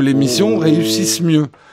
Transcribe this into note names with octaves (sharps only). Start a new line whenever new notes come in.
A2
B2
A2
A2